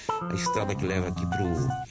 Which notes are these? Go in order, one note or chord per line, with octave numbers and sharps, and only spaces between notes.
A4
F3
B4
C4
C#2
F#2
F2
F#5
F4
C3
F#5